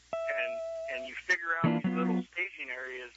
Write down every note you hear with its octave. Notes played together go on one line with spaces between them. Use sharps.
E5
E3 A3 A#3 D4 E4 F4
F#3 B3 F4